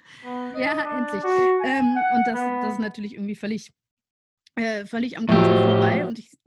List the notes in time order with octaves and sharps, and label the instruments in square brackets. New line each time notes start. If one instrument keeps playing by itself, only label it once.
[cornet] B3
D#5
D4
F#4
G#5
F#5
B3
[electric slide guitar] A2 G4 [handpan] F3 F#3 E5